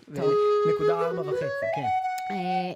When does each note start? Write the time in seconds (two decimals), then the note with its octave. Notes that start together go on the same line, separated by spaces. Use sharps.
0.21 G#4
1.01 B4
1.11 F#4
1.22 F#4
1.32 B4
1.42 C#5
1.62 E5
1.73 G#5
1.82 F#5
2.03 F#5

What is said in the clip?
טוב. נקודה ארבע וחצי, כן. אה,